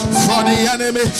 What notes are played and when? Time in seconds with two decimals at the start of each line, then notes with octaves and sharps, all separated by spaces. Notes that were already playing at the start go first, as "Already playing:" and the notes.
Already playing: B2 A3
0.14 B2 G5
0.30 A5
0.38 A3
0.45 G5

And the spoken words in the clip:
for the enemy.